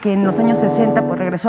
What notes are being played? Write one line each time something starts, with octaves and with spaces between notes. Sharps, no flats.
E2 D3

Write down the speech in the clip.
que en los años 60 pues, regresó